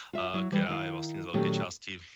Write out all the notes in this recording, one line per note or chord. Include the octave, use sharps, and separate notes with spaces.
F4 E5
F#3 E4
E3 G3
D#3 E4 F5
A#2 D#3 F#3 A3 C#4 G4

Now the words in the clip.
a, která je vlastně z velké části